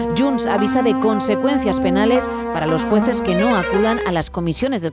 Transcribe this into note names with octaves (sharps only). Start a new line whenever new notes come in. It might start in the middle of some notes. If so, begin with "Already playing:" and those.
Already playing: A#3
C4
A#3
C4
A#3
G#3
A#3
D#5
C#5
C5
A#4
G#4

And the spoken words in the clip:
Junts avisa de consecuencias penales para los jueces que no acudan a las comisiones del